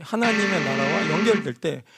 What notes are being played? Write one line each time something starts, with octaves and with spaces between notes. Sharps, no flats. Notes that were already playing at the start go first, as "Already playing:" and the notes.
G3 A3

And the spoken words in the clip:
하나님의 나라와 연결될 때